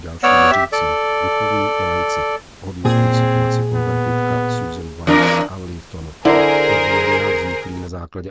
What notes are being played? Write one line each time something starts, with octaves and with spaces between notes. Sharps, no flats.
B3 C#5 D5 F#5 E6 F6
G4 E5
A4 D5
A#2 C4 G#4
B3
E2 D4 A#4
D3 E4 G#4 A#4 C5